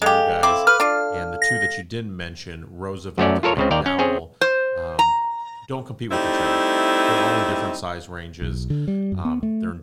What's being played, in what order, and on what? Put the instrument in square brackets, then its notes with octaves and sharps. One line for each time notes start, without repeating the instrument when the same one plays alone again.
[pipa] G#3 G4 [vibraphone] A4 F5
[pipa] C4 E4 [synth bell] D6
[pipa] B4 [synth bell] F6
[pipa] D4 F4
[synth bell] A#6
[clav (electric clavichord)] F#2 A3 C#4 D5
F4 A4 A#4 C#5
C#2 C#3 C4
D#2 A#4 D5 F5 G5
C#4
C4 C#4 G#4
[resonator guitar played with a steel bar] C5
A#5
[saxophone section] G3 A3 C4 D#4 E4
[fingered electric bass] B1
D3
G3
F#2
B3
A3